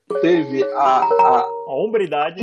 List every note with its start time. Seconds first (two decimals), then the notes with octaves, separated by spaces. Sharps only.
0.11 G#4 C#5
0.35 D#4
0.60 G#4 C#5
0.85 G4 B5
1.02 A#5
1.11 A#4 C#5
1.19 A#5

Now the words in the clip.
teve a, a A hombridade.